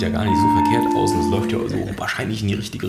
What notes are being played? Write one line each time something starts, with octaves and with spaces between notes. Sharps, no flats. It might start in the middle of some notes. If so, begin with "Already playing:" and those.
Already playing: A3
D4 A#5
A5
F4
A5
A3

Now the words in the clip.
ja gar nicht so verkehrt aus und das läuft ja so wahrscheinlich in die richtige